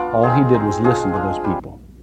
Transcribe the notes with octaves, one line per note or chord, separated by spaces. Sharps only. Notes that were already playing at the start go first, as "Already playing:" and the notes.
Already playing: B3 D4 F4 D5
G#3 C4 D#4 G#4
G#3 C4 D#4
G#3 D4 F4 G#4
G#3 D4 F4
G3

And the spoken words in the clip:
All he did was listen to those people